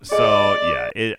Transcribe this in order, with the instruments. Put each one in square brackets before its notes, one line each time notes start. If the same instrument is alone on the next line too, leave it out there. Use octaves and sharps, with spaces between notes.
[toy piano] G#4 D#5 [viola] D5